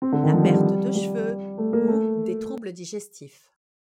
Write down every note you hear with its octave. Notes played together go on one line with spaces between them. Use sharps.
C4
D3
D#3
F3
G3
G3
G3
A3
A#3
A3